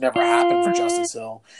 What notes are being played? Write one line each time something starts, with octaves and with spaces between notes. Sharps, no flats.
F4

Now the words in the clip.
never happened for Justice Hill.